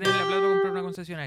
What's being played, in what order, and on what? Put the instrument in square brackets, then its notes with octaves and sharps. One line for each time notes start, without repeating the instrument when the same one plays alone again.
[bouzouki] G4